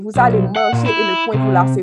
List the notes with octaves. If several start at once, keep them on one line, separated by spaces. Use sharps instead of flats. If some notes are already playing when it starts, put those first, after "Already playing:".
B1
F#5
A#2
E4
C3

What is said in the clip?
Vous allez marcher et ne point vous lasser.